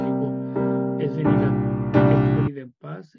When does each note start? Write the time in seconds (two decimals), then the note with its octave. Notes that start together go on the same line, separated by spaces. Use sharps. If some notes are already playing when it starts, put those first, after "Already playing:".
Already playing: C3 G3 A#3
0.55 C3 G3 A#3
1.24 C2 A#2 G3 D4
1.94 C2 A#2 G3 D4